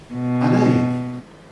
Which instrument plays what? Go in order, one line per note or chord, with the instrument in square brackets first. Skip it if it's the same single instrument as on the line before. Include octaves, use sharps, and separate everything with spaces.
[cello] B2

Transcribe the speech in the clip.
A nadie.